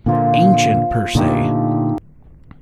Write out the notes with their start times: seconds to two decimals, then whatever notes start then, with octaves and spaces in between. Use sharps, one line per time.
0.06 A#2 D3 F3 A#3 F4 C5
1.15 A#2 D3 F3 A3 D#4 G4